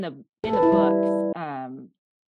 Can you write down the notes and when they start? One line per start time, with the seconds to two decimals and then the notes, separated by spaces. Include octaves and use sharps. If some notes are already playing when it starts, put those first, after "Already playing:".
0.44 A4
0.53 B4
0.63 E4
0.72 G3